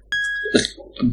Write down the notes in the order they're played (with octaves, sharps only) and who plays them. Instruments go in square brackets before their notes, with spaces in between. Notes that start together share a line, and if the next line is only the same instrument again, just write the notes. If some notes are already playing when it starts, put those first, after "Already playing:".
[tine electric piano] G#6